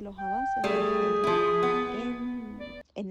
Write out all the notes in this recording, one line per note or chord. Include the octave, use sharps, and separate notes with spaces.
G5
G3 A3 G#4
F3 E4
B3
D5